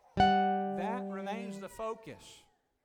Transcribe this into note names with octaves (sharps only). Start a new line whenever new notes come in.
G3 F#5